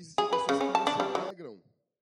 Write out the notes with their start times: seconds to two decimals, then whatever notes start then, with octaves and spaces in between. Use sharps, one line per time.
0.18 G#4
0.33 B4
0.49 C#3
0.61 C#4
0.75 A5
0.87 D4
1.00 G3
1.15 F#3